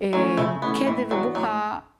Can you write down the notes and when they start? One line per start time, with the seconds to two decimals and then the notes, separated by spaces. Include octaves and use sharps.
0.13 E3 F#3 A3 C#4
0.37 C#3 A3
0.62 E3 A3 B3 C#4
0.86 A2 E3
1.11 E3 F#3 B3 D4 F#4
1.35 A2 F#3